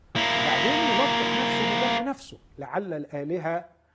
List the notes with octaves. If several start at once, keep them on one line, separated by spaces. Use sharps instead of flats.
A#3 E4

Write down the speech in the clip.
وبعدين يلطخ نفسه بدم نفسه لعل الآلهة